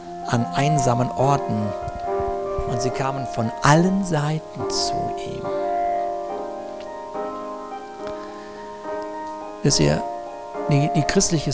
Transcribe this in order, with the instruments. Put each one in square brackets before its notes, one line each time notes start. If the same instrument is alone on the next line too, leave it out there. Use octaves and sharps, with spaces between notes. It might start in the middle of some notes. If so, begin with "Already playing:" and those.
Already playing: [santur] F3 C4 F4
G5
F3 C4 F4 G#5
A#5
G3 C4 F4 G#5
F5
D#5
F5
G3 C4 F4 F5
F5
D5
D#5
G#3 D#4 F5
G#5
G#5
A#5
G#3 D#4 G5
G#5
G3 D4 F4
G3 D4 F4 F5
D#5
G#3 C4 D#4 G5
G#5
A#5
G#3 C4 D#4 A#5
G#5
G5
G#3 D#4
G#5
A#5
G#3 D#4 A#5
A#5
G#5
G#3 D4 F4 A#5
A#5
G#5
G#3 D4 F4 F5
D#5